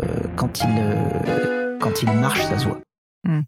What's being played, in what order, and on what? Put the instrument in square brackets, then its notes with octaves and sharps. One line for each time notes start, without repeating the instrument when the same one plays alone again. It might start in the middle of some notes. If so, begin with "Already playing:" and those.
[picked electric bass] A1 E2 F3
[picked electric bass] F#2 D3 D#3 [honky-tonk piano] F5 G#5
[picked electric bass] B3 [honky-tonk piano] D4 F4 G#4 [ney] B4
[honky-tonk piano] F#1 [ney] A4
[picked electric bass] G#3 [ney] B4 [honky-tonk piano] E5 F#5 B5
[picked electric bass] F#1 D#3 [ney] D#4 [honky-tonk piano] F#4 G4 D#5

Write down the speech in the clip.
quand il quand il marche ça se voit.